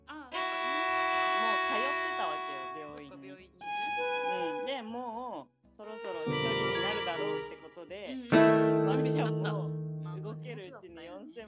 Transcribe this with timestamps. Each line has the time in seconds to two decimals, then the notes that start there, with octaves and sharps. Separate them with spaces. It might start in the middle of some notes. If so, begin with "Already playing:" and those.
0.33 E4 F#4
3.64 G#5
3.97 B4
5.86 A#4
6.27 F2 B2 D3 G3 B3 B5 D6
6.75 G#6
7.14 C3 D#3 G#4 A#4
8.32 D#3 A3 E4